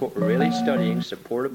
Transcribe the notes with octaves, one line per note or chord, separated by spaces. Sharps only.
F3
A#3
A#3
F3